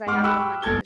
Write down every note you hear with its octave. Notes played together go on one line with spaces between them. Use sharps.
G#2 G#3 F#5 C6 D6 F6
G4 G5 B5 C#6 E6 F#6
G1 A4 A5 G#6 G7